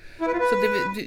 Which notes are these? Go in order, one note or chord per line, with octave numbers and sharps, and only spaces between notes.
E4
B4
F4
B4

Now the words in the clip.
Så det, det,